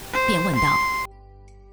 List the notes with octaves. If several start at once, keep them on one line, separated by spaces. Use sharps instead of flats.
C5
C6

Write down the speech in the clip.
便问道